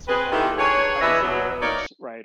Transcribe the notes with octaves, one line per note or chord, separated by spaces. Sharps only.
C4 G#4 B4
D3 D#3 E4 F4 G4 A4
D4 G#4 B4 C#5
E3 B3 D4 B4 D#5 E5
B2 F#3
A#3 D#4 A#4 C#5 D5